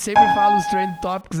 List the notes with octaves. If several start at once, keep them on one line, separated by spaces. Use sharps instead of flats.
G#5